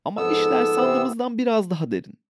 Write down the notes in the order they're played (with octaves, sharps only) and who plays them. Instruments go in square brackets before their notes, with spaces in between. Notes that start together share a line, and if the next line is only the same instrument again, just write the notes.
[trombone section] F2 G#2 A4 [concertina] B3 E6
[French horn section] C3 E3 C4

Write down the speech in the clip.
Ama işler sandığımızdan biraz daha derin.